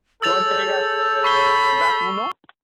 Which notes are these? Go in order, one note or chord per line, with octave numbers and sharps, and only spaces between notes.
G#4 A4 C#5 E6 G6 A6 F7
B5 C#6 C7 G7